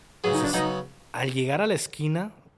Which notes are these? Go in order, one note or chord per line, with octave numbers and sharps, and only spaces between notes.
C#3 F#3 B3 G#4
D#4
D4
C#3 F#3 B3 D#4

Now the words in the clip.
Entonces, al llegar a la esquina